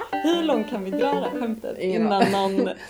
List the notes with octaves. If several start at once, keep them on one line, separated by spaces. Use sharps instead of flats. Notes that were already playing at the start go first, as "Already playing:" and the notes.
D4 G4
G3
D4
G3
D4
B4
F#3 A4
B4
B3 D4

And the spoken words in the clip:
Hur långt kan vi dra det här skämtet innan någon...